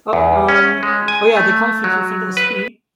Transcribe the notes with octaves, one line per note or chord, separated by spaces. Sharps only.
E2
C#4
G#3
G#5
A3
F#3
B4